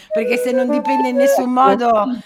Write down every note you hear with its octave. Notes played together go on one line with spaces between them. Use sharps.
D#5
B4
C5
D4
A5
C#5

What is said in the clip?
perché se non dipende in nessun modo